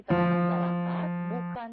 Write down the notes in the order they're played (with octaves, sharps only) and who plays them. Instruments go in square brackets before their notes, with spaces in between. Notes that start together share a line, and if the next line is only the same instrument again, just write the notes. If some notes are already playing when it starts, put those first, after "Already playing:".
[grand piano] F3